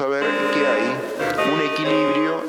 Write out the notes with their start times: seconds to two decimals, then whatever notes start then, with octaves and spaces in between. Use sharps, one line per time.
0.20 G#3 A#3 C4 D4
1.19 D2 B2 D#3 C5 F5
1.38 A3 G4 D#5
1.84 C4 C#4 G#4 C#5